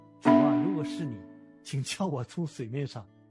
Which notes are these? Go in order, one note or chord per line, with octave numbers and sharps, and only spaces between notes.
B3 D4 E5 B5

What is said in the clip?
：“主啊，如果是你，请叫我从水面上